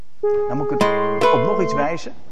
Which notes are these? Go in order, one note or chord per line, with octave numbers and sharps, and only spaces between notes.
G#4
A2 G#3 C6
A3 B4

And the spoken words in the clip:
Nou moet ik op nog iets wijzen,